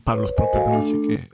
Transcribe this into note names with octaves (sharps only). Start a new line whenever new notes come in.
B4 C#5
A#4 C5 D#5 G#5
F#4 A4 D#5 F5 G#5
A3 D4 A4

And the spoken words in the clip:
para los Pro, perdón, así que